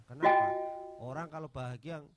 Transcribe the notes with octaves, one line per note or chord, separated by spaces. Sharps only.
F4 F#4 D#5 G5 G#5